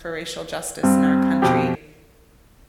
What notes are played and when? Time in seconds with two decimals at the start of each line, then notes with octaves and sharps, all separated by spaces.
0.83 G2 C4
1.42 F2 B2 G4